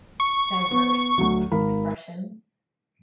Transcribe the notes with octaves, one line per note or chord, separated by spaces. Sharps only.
C#6
B3
D2 F#3
G#1 A#4 B5